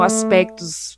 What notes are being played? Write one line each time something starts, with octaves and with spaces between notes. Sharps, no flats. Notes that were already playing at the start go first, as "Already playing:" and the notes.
Already playing: A3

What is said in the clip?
aspectos